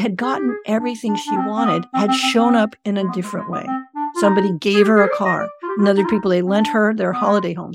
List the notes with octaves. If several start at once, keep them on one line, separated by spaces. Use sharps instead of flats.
G#4
G4
G#4
D4
D4
D4
C4
C4
B3
C4
C4
C4
C4
G#3
B3
G#3
G#3
B3
C4
D4
F4
D#4
G#4
G4
G#4
C5
D5
D#5
D5
F4
G4
F4
G4
D#4
F4
D#4
C4
D4
B3
G#3